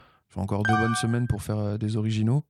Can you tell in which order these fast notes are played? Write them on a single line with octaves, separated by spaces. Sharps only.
G6 F#5 D6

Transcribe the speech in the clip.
j'ai encore deux bonnes semaines pour faire euh, des originaux.